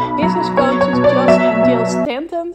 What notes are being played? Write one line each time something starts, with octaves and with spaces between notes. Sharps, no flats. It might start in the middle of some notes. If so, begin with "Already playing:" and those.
Already playing: B1 B5
F#3 A#5
B3 C#5
C#5
B2
D5
F#3 E5
B2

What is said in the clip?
business coaches Josh en Jill Stanton.